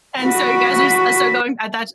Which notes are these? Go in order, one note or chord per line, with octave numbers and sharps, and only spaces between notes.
F#4 B5